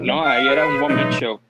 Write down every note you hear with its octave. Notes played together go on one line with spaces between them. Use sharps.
F5
G#4 B4
E3 F#3 G#3 A3 D#4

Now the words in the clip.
No, ahí era un one-man show.